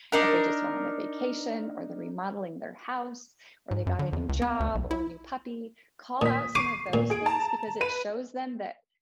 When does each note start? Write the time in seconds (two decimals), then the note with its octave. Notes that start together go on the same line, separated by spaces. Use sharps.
0.12 D4 D#4 A#4
3.71 G#2
3.87 F#2
3.99 D3
4.13 E2
4.29 C#2
4.42 B3
4.60 D2
4.75 B1
4.91 E4
6.21 A#2 D#6 B6
6.55 C#6 D6 C7 D#7
6.93 A#2
7.10 G#4 D7
7.26 A5 A#5
7.81 B4 D#7